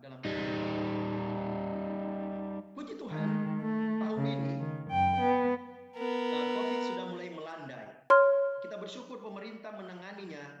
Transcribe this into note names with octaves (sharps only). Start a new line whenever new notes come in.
G3 D#4
D#3 G#3
A3
C#3
D#3
F#2 G5
B3
B3 A#4
C#5 C6 F6